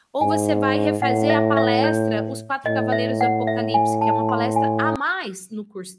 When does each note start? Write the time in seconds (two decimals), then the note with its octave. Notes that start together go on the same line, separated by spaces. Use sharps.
0.21 G#2 G#5
1.02 A2 F#5
1.30 E5
1.57 E5
1.84 C#5
2.66 A2 D#5
2.92 E5
3.21 F#5
3.47 E5
3.74 G#5
4.01 A5
4.29 C6
4.56 G#5